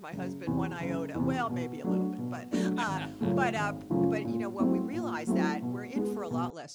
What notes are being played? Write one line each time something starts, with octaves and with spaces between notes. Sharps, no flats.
F#1
E2 C3
F#1
E2 C3
B2
F#3 A3 D4
B2
F#3 A3 D4
G#1
F#2 C#3 F3 A3
G#1
F#2 C#3 F3 A3
A#2
F#3 A3 C4 E4
A#2
F#3 A3 C4 E4
B2
G#3 B3
B2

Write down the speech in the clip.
my husband one iota. Well, maybe a little bit, but, uh, but, uh, but, you know, when we realize that we're in for a lot less